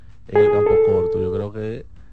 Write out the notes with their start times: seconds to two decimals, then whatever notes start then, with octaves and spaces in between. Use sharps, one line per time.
0.36 G#4
0.66 A4